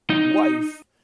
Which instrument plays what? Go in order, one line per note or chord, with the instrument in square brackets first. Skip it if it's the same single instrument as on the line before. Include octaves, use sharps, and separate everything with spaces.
[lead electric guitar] D#4